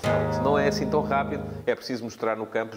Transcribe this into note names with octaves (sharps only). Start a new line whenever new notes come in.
D#2 G#2